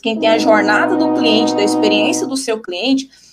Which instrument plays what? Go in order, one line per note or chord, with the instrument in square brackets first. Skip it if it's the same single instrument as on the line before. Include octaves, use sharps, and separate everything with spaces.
[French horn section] B2 C4 D#4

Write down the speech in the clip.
quem tem a jornada do cliente, da experiência do seu cliente,